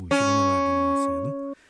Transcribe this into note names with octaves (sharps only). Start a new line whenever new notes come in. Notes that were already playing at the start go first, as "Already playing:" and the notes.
C#4